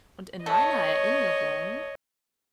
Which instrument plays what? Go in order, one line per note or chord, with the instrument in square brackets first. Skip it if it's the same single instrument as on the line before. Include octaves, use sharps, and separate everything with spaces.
[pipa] A3 A4 [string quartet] C#5 D#5